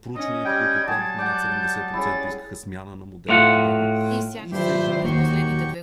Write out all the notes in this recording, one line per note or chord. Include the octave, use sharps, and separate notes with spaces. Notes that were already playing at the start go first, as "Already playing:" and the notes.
C#4 D#5 D#6
G3 G5 G#6
F#3 G3 F#4 G#4 A5
D5 F#5 G6
G3 C#4 E4 G#4 A6
A2 F4 F#5
G#1 G2 F#3 E4 F4 G4 C5
D#2 A#2 D#3 F#3 F#4 G4 C#6